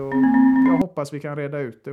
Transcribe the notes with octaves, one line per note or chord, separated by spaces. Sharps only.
C4
A#3
C4
C4
C#4